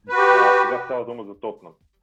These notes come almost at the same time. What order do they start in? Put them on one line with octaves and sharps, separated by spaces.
B4 F#4 G4